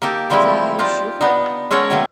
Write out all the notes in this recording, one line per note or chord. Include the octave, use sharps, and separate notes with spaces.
A#3 D#4 G4 A4
E3 F3 G3 G#3 C4 E4
D#4 F4 G4 D5
B3 D4 D#4
G#3 C#4 A4 A#4 C#5 F#5
B2 D#3 F#3 A3 A#3